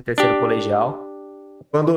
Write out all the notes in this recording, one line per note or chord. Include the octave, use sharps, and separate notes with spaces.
D4 G4